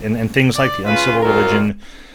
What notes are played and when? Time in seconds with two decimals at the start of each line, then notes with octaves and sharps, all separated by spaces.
0.55 D5
0.86 C#3 F4 B4
1.22 C2 F4 F#4 A#4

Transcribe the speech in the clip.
And and things like the uncivil religion